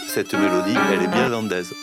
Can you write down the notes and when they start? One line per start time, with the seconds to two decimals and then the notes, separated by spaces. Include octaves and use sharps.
0.34 C#4 D#4
0.75 G3 G#3 C#4 G5
1.12 F3 A3 B3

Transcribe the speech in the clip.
cette mélodie, elle est bien landaise.